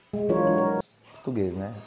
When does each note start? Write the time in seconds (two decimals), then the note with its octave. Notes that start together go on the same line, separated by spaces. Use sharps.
0.13 G#3
0.29 E3 F#3 D4 F4 A#4 C#5
0.54 F#4 A#4